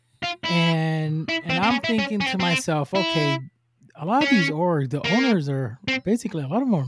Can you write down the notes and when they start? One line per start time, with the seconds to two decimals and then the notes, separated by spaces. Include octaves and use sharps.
0.24 F4
0.45 E4
1.29 E4
1.50 C4
1.63 C4
1.70 C#4
1.84 E4
1.99 C#4
2.21 C#4
2.26 C4
2.40 C4
2.96 E4
4.21 C#4
5.04 A#3
5.88 C4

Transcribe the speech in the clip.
and and i'm thinking to myself okay a lot of these orgs the owners are, are basically a lot of them are